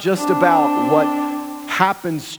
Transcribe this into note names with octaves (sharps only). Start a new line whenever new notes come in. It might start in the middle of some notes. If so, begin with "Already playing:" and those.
C4 D4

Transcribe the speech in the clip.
just about what happens